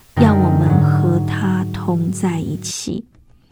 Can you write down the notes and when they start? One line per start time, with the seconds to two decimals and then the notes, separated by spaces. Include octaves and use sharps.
0.16 F#2 D3 G#3 D#4 A#4 G5
0.66 G#2 F#3